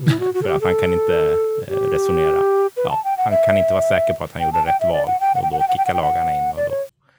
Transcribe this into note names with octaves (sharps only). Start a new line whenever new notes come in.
E4
F#4
F#4
A4
G4
A4
G4
B4
A5
G5
F#5
E5
G5
A5
G5
E5
D5
F#5
G5
F#5
G5
F#5
G5
F#5
G5
F#5
G5
F#5
D5
C#5